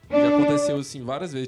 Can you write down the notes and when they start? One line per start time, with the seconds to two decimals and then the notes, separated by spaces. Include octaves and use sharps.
0.12 D4